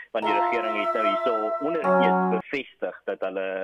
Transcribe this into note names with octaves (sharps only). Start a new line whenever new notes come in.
F4 E5 A5 A#5
F#3 C#4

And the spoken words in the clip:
want die regering het nou hierso onder eed bevestig dat hulle